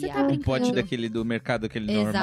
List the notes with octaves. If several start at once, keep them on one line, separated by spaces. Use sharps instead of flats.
C#4
B3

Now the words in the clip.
Você tá Um brincando? pote daquele do mercado, aquele normal.